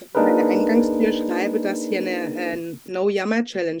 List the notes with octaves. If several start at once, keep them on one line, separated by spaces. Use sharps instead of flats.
A#3 D4 D#4 G#4 A#4 B4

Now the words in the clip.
in meine Eingangstür schreibe, dass hier eine äh, No-Jammer-Challenge